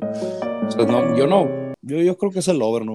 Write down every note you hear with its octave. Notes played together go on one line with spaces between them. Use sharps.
A2 D#5
F#3
A#3 D5
A2
C#4 C#5
D5
E3 C#5
G#3
C3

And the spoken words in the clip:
O sea, no, yo no, yo, yo creo que es el over, ¿no?